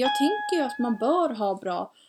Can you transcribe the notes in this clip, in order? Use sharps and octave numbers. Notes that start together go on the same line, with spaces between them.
G#5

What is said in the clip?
Jag tänker ju att man bör ha bra